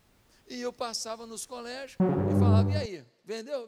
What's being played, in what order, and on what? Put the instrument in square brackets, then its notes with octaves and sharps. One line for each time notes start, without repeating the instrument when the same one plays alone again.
[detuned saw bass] F#3
C#3
G2